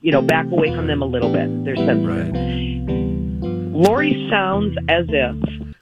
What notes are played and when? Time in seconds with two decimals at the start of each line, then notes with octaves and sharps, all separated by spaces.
0.12 C3 E3 A3 C4 G4
0.66 E2 B2 B3 F4
1.21 A2 E3 B3 D4 G4
1.77 A2 E3 G3 B3 E4
2.32 C2 C3 F3 B3 F4
2.87 D2 C3 E3 G3 B3
3.42 G2 F3 B3 F4
3.97 D3 G3 C4 G4
4.52 E2 C3 E3 B3
5.08 D2 D3 A3